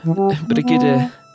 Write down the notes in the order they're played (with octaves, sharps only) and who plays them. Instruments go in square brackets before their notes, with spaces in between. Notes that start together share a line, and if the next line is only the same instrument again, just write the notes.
[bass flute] E3
G3
A#3
B3